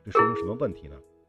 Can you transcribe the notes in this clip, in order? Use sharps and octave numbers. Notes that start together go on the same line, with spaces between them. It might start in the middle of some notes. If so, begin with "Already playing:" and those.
E4 G#4 A#4